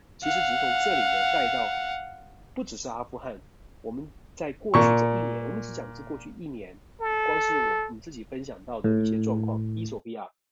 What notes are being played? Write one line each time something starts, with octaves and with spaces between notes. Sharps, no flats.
F5 F#5
A#2 C#6
A4
A2